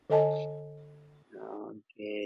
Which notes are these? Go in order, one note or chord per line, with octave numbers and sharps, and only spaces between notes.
D3 A4 D#5 G#5 A5